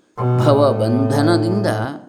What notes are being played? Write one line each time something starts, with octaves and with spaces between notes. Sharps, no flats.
B2
A2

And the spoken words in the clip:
ಭವಬಂಧನದಿಂದ